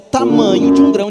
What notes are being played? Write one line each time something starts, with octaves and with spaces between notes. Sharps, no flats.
A#2
D3
E2
A#2
F#2